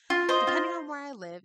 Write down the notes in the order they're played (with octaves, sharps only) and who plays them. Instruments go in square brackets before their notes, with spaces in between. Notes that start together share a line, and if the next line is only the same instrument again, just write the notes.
[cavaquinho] F4
C5 D#5
F4